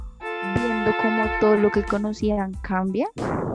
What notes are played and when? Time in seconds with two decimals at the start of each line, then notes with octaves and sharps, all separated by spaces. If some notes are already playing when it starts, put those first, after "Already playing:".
0.21 F4 A4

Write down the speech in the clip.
viendo cómo todo lo que conocían cambia.